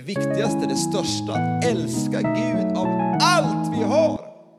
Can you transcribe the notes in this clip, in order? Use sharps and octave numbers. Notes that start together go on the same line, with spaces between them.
C#3 G#3 C#4 E4 C#5
D#5
D#3 G#3 C#4 E4 G#5
D#3 F#3 B3 E4
A2 G#3 D#4
A2 E3 B3 F#5
B2 A3 E4
C#3 G#3 B3 D#4
B2 A3 D#4 E5
F#3 A3 D#4
B2 F#3 A3 E4 A5
G#5
D#3 G#3 D#4 F#5
E3 A3 D#4 G#5
A2 G#3 B3 D#4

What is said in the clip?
viktigaste, det största, att älska Gud av allt vi har.